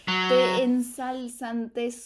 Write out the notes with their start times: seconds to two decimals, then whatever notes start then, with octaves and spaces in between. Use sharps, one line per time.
0.08 F#3